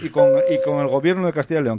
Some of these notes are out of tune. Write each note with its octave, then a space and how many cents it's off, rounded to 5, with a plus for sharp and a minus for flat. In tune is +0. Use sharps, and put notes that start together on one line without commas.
C5 +25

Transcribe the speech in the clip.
y con, y con el gobierno de Castilla y León?